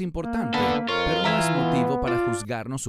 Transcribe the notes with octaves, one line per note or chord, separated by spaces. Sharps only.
A#3
D3 B3 A4 B4
F2 F4 A#4 C#5
E3 E4 E5 A#5
B3
D4 F4